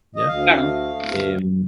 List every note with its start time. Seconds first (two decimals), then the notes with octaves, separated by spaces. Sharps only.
0.16 D#5
0.28 D2 F5
0.62 A3
0.95 D2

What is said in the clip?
¿ya? Claro. Eh,